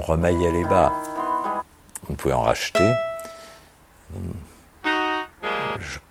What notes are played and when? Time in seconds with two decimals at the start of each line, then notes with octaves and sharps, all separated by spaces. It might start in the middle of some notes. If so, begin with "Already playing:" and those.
0.22 E3
0.64 D#3 E4
1.15 E3 B3 C6
1.44 G3 G#3 B3 G#4
2.75 E5
4.84 D#4 F#4
5.42 F3 G3 G#3 A#3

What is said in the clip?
remaillait les bas. On pouvait en racheter. Je